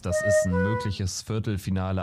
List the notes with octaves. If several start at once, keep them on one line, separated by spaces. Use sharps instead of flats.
D#5
B4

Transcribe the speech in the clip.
Das ist ein mögliches Viertelfinale.